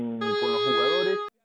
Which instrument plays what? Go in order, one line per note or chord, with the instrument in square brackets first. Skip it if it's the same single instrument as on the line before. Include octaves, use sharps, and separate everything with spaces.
[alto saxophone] G#4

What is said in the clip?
con los jugadores